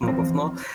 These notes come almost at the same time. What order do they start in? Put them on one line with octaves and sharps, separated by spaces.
F3 C4 E3